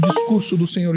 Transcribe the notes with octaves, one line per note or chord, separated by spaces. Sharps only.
D5
D#4
A#4